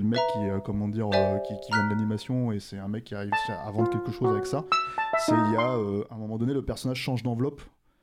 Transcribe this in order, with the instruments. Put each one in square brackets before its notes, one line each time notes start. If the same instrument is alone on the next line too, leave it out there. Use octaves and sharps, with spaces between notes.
[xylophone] B4 E5 A#5
G4 C5 D5 E5 G#5
A#5 F6 F#6 B6
[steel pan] A5
F4
F#4
E6
A5
E5
D#4
C6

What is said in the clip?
le mec qui comment dire qui, qui vient de l'animation et c'est un mec qui arrive à vendre quelque chose avec ça. C'est il y a à un moment donné le personnage change d'enveloppe.